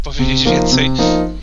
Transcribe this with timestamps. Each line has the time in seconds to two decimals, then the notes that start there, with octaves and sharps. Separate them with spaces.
0.19 C3
0.45 F3 A#3 D#4
0.72 C3
0.98 F3 A#3 D#4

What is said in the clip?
powiedzieć więcej?